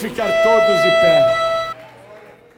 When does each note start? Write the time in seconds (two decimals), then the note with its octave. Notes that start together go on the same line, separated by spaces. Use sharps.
0.21 E5
1.28 E5